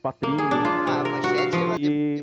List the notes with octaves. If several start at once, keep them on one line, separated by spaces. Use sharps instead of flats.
A#3
G#4
D4
F4
C3
A#4
F#4
F5
F3